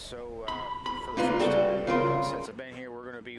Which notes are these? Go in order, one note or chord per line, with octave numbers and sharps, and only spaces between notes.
B5
B5
A#3 D#4 F4 B4
G3 F#4 A4 G5
C#3 F4 A#4 C6